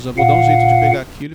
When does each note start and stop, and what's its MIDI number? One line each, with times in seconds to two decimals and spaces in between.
0.17 0.91 46
0.17 0.91 77
0.17 0.91 78